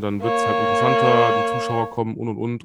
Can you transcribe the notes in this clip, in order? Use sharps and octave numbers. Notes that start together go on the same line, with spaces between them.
A#3 C#5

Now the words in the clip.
Dann wird es halt interessanter, die Zuschauer kommen und und und.